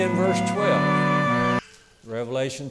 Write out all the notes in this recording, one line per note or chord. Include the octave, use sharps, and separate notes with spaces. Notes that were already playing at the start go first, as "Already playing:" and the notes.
Already playing: A2 F#3 B3
F5
D3 F#3 B3 D5
B2 F#3 B3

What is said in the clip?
and verse 12, Revelation